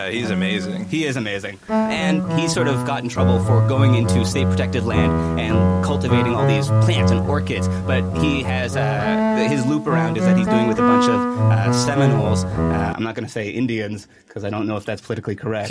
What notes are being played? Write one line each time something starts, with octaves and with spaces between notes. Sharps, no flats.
F#3
A3
F#3
E3
B2
F#2
A2
A2
F#2
F#2
E2
F#2
B2
C#3
A2
F#2
F#2
F#2
F#2
E2
F#2
C#3
A3
E3
F#3
A3
B3
A2
B2
C#3
F#2
E2